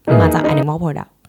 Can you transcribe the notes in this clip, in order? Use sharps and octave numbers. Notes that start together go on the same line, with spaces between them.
D#3 A#3 D#4 E4 G#4 B4
D#4